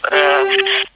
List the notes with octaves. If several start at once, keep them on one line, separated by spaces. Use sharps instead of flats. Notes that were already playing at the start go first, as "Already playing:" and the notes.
G4